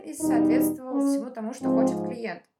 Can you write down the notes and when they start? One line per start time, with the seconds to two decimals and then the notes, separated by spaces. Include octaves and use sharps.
0.21 E2 B2 G3 D#4
0.92 C#4
1.62 G#2 F3 G#3 C4